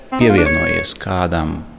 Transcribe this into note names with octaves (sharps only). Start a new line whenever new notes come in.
C4
D#4
F4
D4
C#5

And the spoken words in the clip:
pievienojies kādam